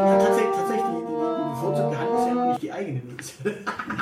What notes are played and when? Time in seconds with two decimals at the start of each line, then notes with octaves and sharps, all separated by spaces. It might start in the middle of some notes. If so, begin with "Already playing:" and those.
Already playing: G3
0.11 A#3
0.30 G4
0.48 G4
0.65 A#3
0.84 A#3
1.02 A#3
1.19 E4
1.38 A#3
1.57 D3
1.74 A#3
1.92 A#3
2.11 B3
2.29 B3